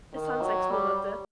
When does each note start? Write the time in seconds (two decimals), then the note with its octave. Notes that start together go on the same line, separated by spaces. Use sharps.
0.13 D#3
0.42 F#3
0.70 G3